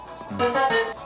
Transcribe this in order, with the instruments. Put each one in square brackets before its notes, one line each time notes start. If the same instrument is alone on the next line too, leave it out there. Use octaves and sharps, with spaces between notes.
[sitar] A#3
C4
A3